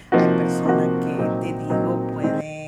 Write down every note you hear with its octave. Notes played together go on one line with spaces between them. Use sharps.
C3 F3 A#3 D#4 F#4
C3 F3 A#3 D#4 F#4
A#2 F#3 C4 D#4
A#2 F#3 C4 D#4
D#3 G#3 C4